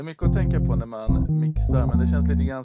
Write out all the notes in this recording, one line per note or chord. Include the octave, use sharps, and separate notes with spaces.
A#1 C3 F3
D1 B1 E3 C4
D#3
G#1
D#1 G#1 C#2 C3
D#2 F3 A#3